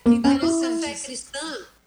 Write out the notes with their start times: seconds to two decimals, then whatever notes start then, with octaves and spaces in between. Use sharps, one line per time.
0.06 A#3
0.24 C#4
0.42 E4